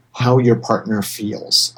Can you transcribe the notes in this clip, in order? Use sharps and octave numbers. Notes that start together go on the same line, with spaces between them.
B2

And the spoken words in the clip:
how your partner feels.